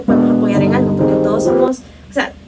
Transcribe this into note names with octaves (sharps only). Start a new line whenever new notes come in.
B2 G#3 B3 D4
G2 D3 G3 B3 D#4
D#3 G3 C4 D#4 G#4
F3 C4 G4 B4